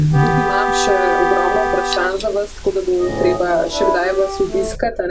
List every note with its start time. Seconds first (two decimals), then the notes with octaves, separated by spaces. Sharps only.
0.12 B3 G4
2.99 D2 A2 C#3 D#5
3.38 E3 F3
3.70 E3 D4 E4 B4
4.00 G4
4.47 A3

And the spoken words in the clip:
Tukaj imam še ogromno vprašanj za vas, tako da bo treba še kdaj vas obiskati,